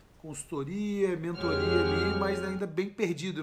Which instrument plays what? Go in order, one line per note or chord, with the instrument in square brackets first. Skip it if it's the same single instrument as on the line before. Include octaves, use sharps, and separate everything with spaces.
[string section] F2 G#3 F#4 G4 C#5 F6